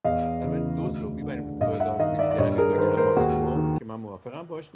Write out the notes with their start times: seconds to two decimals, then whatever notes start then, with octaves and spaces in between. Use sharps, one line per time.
0.04 E2 D#5 F5
0.44 C#3 E3
0.83 D2
1.22 D3
1.61 G2 D#5 F5
1.80 E5 F#5
1.99 D#3 D#5 F5
2.19 D5 E5
2.31 D5
2.38 G2 C#5 D#5
2.58 G#4 A#4
2.73 B4
2.77 D#3 A#4 C5
2.97 A#4 C5
3.17 D#2 F#4 G#4
3.56 D#3